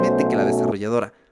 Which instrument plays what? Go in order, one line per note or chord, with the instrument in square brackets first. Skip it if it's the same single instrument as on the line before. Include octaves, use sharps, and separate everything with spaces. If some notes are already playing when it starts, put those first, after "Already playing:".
Already playing: [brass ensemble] B1 B2 F#3 A3 C#4 C5